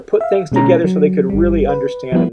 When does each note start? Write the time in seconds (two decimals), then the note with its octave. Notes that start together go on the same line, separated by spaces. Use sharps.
0.21 E5 F5
0.52 B2 G#3 C#4 A#5
0.84 F#3
1.30 G1 G3
1.69 B4
2.12 F3 G3 B3 E4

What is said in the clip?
put things together so they could really understand them.